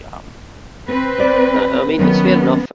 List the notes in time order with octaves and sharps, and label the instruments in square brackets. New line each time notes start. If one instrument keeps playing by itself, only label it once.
[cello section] C4 B4
[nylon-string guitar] C5 D5
[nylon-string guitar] D#3 F#3 C#4 [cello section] B3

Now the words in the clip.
it happening. Uh, I mean, it's fair enough.